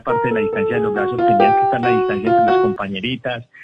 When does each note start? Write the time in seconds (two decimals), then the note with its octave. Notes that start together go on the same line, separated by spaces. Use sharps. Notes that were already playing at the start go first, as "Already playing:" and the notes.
0.09 A#4
0.31 A4
0.53 A4
0.74 G#4
0.96 F#4
1.18 F4
1.40 G4
1.83 F#4
2.26 F4
2.48 F#4